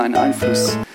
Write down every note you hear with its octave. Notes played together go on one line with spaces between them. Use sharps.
A2 D#5 F#5
A2 B4 D#5
G#3 A4 C#5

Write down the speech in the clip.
einen Einfluss